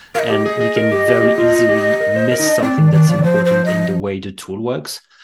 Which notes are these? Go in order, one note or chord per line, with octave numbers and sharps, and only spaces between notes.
A#4 D#5 F5
G4
G#4
G#4
A#4
G4
G4
G4
F4
G4
A#4
C5
A#4
D#4
D4
C4 D5
D#3
D#3 D5
F3
D#3
F3 C5
C5
D#5